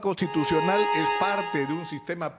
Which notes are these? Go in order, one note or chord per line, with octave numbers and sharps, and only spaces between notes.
G#4 A#5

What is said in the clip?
Constitucional es parte de un sistema